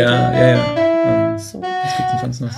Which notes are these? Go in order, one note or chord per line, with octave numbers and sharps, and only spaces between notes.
F#4
E4
D4
E4
F#4